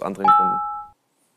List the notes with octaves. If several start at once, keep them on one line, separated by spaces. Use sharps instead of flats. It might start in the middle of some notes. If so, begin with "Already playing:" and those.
G#5 E6